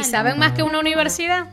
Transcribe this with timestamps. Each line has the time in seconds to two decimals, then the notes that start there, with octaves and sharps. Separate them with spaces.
0.16 C#3
0.38 B2
0.66 D#4
0.95 F3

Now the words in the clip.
¿Y saben más que una universidad?